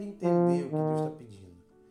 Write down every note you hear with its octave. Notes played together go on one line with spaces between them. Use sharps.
F3
D#3